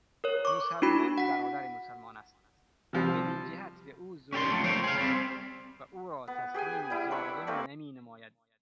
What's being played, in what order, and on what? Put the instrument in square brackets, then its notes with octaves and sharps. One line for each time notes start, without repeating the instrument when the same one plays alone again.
[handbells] A#4 C#5
C#6 D6
D4 E4 F#4 B5
F#5 B6
[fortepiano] C3 F3 G3
[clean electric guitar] C#4 G4 D5 C6
F3 A3
C5 C#5 G5
G#4 F5
G3 C4
[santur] B3
G4 G#4 G5 G#5
G3 E4
D4 B5 C#6 E6
A3 A#3 C4 D5